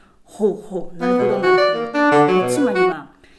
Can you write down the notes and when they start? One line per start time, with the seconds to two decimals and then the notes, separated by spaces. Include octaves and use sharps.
1.01 B3
1.19 B2
1.31 C3
1.43 F#4
1.58 D5
1.74 A#3
1.94 D4
2.11 D3
2.28 F#3
2.41 B2
2.56 B4
2.75 F#4